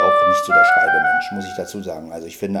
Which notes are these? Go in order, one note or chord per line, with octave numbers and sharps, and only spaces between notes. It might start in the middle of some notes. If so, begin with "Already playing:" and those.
Already playing: D5
F5
F#5
G5
F#5